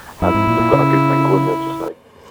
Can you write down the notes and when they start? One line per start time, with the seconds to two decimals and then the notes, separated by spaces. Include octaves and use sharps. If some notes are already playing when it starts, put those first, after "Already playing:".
0.22 F#2 E4
0.34 G#2
0.47 A#2
0.60 A#2
0.73 C#3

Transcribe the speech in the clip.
and they've got a good thing going there just now.